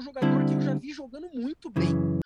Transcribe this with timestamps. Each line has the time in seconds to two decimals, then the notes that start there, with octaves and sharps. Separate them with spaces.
0.22 D3 G3 C4 E4
1.76 F#2 C#3 E3